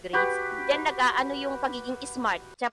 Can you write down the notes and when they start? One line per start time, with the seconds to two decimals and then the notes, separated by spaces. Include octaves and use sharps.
0.13 F#4 G4 B4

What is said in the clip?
grades. Diyan nag-aano yung pagiging smart at